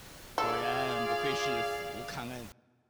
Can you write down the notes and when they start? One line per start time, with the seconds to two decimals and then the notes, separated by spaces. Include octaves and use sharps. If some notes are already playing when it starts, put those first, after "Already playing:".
0.38 F4 G#4 A4 D5 F5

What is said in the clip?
果然不愧是福康恩。